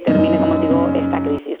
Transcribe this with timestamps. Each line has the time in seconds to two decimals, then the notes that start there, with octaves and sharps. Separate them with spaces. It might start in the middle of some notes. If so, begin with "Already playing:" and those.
0.07 F#2 D#4
0.39 F#2
0.70 C#3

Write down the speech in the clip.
termine, como os digo, esta crisis,